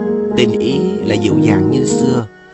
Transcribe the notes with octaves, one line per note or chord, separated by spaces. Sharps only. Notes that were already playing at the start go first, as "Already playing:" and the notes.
Already playing: F#3 G#3 A#3
G#3
F#3
F#3
F3
D#3
F#3
G#3
A#3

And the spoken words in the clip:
Tình ý là dịu dàng như xưa.